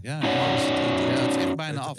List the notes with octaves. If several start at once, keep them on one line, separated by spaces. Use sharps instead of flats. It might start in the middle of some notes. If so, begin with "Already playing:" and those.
C#4 D#4 F#4 C#5 D5 F#5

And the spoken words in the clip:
Ja, ja. Oh, dus het, het, Ja, het is echt bijna af.